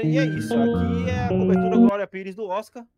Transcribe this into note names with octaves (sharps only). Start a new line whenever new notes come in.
D#3
G6
A2
A#3
F2
G2
B1
F#3
F5
A#3